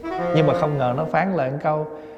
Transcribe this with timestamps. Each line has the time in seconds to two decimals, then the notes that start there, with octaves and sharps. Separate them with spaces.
0.04 E4
0.11 F#4
0.18 F3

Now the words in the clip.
Nhưng mà không ngờ nó phán lại một câu,